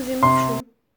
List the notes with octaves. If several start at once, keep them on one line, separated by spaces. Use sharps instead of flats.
C3 C6